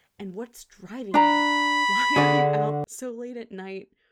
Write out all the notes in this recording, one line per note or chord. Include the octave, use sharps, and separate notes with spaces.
D4 A#5 B5
D3 F#4 G#4 D5